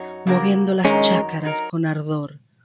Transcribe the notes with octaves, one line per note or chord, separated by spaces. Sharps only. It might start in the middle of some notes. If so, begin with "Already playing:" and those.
Already playing: F#2 F#3 D#4 F#4
C#3 A#3 F#4 A#4
F#2 D#3 F#3 G#3 C#4 D#4 A#4
F#3 D#4 A#4